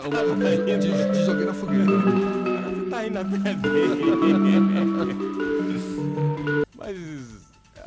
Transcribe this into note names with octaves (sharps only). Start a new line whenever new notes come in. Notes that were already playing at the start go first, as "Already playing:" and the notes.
D4 A4
G3
B4
D4
G3 D5
G3 D5
C5
G3
D4 A4
D4
G3
F#3 G4
B3 F#4
G4
F#3
F#3 F#4
F#3
F#3
G3
G3
B3
D4 A4
B3 F#4
D4 E4
G3 E4
G3
E4
G3
D4 E4
D4 F#4
D4 G4
D4 A4
F#3
D4
D3
D3
D4
A4